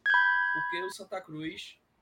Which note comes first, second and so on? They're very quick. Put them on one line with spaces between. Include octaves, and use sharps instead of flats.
G#6 G6 B5